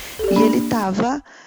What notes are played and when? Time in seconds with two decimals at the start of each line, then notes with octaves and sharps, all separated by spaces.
0.19 A4
0.24 G4
0.28 D5
0.32 A#3
0.36 D4